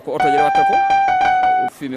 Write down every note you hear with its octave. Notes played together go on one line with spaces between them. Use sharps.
F#5
G5
G5
G5
G5
F#5
G5
F#5
F#5